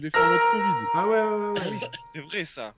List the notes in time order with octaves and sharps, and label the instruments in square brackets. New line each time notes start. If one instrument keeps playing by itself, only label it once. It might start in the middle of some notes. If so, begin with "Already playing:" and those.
[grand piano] A#4 A#5 E6 F6 A#6